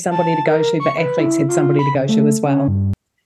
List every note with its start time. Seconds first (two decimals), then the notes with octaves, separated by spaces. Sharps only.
0.11 A5
0.46 A#4
0.80 C#6
0.97 B4
1.19 E4
1.49 F4
1.79 B5
1.95 C#3
2.09 A3
2.45 C#4
2.68 G2